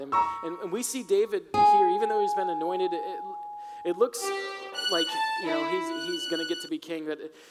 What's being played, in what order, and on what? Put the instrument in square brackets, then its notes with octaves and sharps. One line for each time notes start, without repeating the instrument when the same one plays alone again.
[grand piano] A#5 C#6 E6
[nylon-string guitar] G#4 [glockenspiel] G#5
[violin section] G4
F#6
A5
E4
F#6